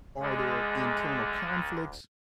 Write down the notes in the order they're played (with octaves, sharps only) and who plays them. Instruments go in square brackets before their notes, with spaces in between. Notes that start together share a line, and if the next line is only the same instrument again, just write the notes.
[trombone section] D2 D3 [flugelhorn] G#3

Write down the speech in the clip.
are there internal conflicts